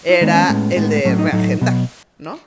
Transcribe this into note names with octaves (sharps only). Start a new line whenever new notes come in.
E4
D#3 G#3 B3 D#4
C#4
A2 G#3 B3
A2 G#3 B3
A2 F#3 A3 C#4
D#4
A2 F#3 A3 D#4
B2 F#3 B3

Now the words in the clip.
era el de reagendar, ¿no?